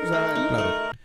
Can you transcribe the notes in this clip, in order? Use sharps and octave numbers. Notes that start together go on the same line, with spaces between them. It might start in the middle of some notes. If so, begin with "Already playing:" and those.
Already playing: D#4 A4 A#4
A3
D#4
A3